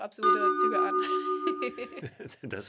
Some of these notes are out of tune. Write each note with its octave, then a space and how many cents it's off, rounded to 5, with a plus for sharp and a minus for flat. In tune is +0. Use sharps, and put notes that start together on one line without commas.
D4 +20 F#4 +0 D#6 -40